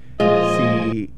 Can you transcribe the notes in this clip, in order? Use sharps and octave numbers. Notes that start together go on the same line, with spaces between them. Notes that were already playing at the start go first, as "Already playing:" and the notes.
A#2 F3 G#3 F4 D#5 G#5